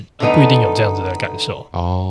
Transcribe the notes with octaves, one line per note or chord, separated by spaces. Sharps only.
D3 E3 A3 B3 D#4